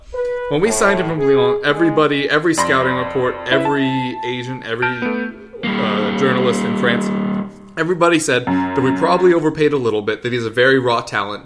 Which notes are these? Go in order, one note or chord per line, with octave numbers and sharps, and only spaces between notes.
B4
A2
G#4
G#3
F2 D5 B5 C6 A#6
E4 B4 E5
A5
A5 F6 G6 D7
A3 B3
G3 A#3
F#2